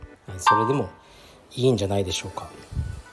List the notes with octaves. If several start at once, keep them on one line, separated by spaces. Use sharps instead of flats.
A5 A#5 C6 D6 G6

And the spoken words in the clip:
それでもいいんじゃないでしょうか。